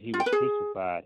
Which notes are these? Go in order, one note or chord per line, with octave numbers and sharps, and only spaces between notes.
F4
G5
B4
G#4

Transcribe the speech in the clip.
he was crucified,